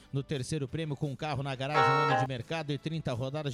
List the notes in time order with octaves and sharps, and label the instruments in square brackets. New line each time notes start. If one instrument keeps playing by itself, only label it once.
[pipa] G#3 C4 F#4 [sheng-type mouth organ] A#4 C#6 E6
[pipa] D3 G#3 C4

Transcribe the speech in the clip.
No terceiro prêmio com um carro na garagem, um ano de mercado e 30 rodadas